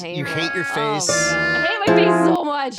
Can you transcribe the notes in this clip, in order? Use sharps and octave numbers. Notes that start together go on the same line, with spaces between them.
C#4
D#2 E3 F4 D5
F3 G#3 E4 F4 G#4